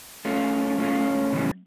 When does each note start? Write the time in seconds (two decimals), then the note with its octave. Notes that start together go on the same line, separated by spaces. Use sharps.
0.25 A3 C#4 F4
0.78 A3 C#4 F4
1.32 C#3 E3 G3 B3